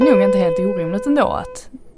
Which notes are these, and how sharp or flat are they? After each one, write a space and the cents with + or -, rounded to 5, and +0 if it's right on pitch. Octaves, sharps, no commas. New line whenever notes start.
B4 +35